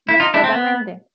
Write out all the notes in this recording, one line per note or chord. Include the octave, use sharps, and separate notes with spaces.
E4
D#4 F4
D4 E4
C4
B3